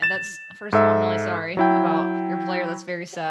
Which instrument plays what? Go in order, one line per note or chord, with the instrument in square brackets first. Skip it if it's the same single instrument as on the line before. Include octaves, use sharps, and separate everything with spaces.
[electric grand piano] A6 E7
G#2 A4 E5
F#3 E4 G5